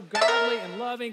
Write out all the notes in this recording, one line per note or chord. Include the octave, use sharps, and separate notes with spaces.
A5
E5
A#4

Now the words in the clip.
godly and loving.